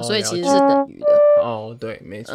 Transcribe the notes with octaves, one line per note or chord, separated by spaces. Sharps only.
C#4
D5